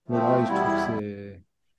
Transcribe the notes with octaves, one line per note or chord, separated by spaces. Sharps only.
F3 A3 C4
E2 B2 G3 B3 E4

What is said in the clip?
Voilà, et je trouve que c'est